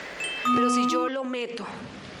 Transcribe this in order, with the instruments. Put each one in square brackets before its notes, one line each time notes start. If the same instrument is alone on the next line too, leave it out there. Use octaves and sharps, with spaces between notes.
[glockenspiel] E7 G7
[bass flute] B3 [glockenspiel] D#6
[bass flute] E4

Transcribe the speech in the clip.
Pero si yo lo meto